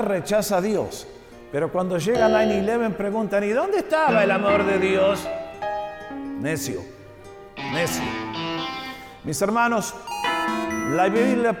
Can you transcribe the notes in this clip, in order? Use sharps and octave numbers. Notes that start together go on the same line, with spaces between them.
D2
F3 A#3 C#5 F#6 E7
F2 F3 D#4 F#4 G4 C7
E5
D#5 G#5
C#4
C#3
C4
E2
A2
E3
C4
G#5 A#5
E4 F4 B4
A3
B6
G#3